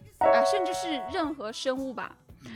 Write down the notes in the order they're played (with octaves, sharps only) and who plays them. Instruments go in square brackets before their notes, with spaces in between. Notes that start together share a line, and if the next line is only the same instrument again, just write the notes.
[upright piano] C#5 E5 A#5 [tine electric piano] F#5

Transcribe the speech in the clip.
啊，甚至是任何生物吧，